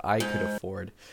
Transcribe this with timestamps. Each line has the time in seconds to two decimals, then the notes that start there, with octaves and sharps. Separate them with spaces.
0.20 G#2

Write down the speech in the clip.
I could afford